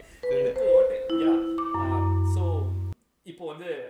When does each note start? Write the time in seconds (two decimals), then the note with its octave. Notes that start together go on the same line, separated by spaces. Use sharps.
0.23 B4
0.56 C5
1.10 E4
1.58 D6
1.74 F#2